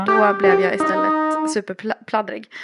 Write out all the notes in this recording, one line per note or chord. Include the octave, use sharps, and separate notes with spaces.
G4
G4
D#4